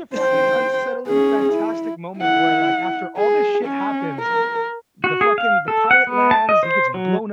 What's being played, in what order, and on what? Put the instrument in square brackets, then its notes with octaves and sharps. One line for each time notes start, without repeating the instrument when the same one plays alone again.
[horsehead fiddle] C5 G5
C#4 G#4
E4
E4 F#5
G#4
C#4
A#4
[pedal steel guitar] F#4
G#4
F5
A4
F#5
B3
A5
D#5
C5
F#3